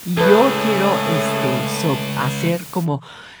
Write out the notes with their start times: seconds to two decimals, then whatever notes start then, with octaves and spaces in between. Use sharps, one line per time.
0.17 C#2 A2 C#3 A3 G#4 A4 B4